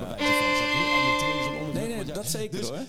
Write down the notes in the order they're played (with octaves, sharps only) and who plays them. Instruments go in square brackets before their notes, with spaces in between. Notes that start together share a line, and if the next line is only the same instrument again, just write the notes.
[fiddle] D4 C5